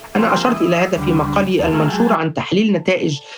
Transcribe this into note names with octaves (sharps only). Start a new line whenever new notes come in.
F3 A#3 C4 G4 G#4 C5
E3 E4 D#5
D2 D3 G3
D#2 A4
A3 A#3 F4 G#4 E5
F#3 G#3 G#4 G5 A5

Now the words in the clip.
أنا أشرت إلى هذا في مقالي المنشور عن تحليل نتائج